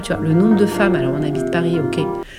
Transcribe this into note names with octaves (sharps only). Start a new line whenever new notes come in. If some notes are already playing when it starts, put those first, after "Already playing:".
Already playing: A#3
G#2
F3 A#3
G#2 D#4
F3 A#3 D4
C3
F3 G#3
C3
F3 G#3
G#2 F4
G3 A#3 F4